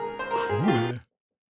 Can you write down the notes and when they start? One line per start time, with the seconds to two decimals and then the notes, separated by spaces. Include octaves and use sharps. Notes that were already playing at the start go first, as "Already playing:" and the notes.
Already playing: G#2 G#4 A#4
0.19 C5
0.31 A#4
0.49 G#4
0.63 G4
0.68 F4